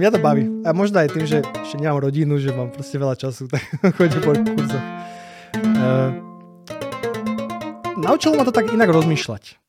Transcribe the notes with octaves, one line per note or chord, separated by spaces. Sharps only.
A3
F#3
A3
A#3
C4
D#4
C#4
F3
F#3
A3
A#3
A3
F#3
F3
A3
F#3
F3
D#4
C#4
C4
A#3
A3
C4
C#4
F4
D#4
F4
A4
F#4
F#4
A4
F#4
A4
A#4
A4
F4
F#4